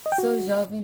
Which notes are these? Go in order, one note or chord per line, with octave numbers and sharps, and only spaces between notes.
D#5
G5
F#4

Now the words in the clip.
Sou jovem